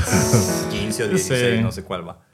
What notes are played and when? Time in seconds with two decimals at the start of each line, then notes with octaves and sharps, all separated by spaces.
0.07 B3
0.11 G#2 F#3 A3
0.48 E3 G#3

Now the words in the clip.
15 o 16, Sí. no sé cuál va.